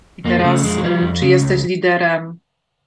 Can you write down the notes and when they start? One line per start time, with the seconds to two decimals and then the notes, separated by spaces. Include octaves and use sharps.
0.25 F2 A#3
0.39 G#3
0.44 C#3 A3
0.63 F2 G#3
0.78 F#3
0.84 F3 G3
1.02 F2
1.22 C#3
1.41 C#2